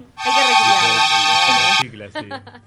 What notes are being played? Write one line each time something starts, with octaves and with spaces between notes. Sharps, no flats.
G5 A5 C#6 D#6